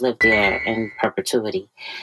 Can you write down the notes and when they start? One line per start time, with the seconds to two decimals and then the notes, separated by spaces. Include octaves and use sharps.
0.21 B6
0.32 C#7
0.43 C7